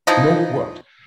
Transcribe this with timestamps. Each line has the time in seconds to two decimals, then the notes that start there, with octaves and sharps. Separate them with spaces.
0.07 E3 F3 D#4